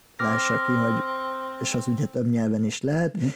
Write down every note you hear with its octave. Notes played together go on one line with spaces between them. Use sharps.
C4 D6 F6 A#6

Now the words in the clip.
lássa ki, hogy és az ugye több nyelven is lehet, mm.